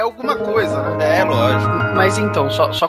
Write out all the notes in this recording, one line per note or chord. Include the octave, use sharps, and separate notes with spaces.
G#3 A#4
A#4
G#3
C5
G#2 D#5
G#3 C5
D#4 C5
D#4 F5
G#5
G#2 A#5
C6
G#2
D#6
G#3 F6
G#2 D#6
G#2 F6
G#3 D#6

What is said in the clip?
alguma coisa, né? É, lógico. Mas então, só, só